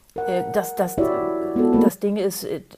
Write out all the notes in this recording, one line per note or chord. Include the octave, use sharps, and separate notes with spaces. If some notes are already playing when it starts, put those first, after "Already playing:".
A#4 F#5
E4 F#4 G4 C#5 D5 E5
G#3 B3 F4 F#4 A4
A3 A#3 B4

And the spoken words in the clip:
äh, das, das, das Ding ist, äh,